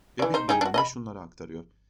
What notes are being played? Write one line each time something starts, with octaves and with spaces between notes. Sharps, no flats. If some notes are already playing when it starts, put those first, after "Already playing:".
E3 D5
D#4 C5
D#4 G4 G#4
D4 F#4
D#5 A5 B5